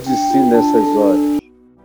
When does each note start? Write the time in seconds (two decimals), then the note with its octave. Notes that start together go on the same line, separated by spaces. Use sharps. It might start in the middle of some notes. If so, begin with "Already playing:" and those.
0.06 D4 G5
0.31 F4
0.54 D4 A5
0.78 A4
1.02 D4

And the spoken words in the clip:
de si nessas horas.